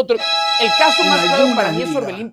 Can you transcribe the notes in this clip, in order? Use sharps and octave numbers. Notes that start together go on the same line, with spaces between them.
E5 G#5 E6